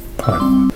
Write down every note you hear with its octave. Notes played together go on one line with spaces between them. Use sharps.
E6
D6
G3 C4 C6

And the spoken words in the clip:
はい。